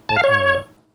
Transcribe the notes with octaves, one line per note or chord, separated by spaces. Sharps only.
A5
F5
C#5